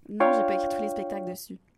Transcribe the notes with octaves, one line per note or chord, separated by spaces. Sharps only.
D4 F4 C#5 F5 G5